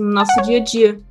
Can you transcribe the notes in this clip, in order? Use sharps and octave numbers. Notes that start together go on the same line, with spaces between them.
A5
F#5
C#5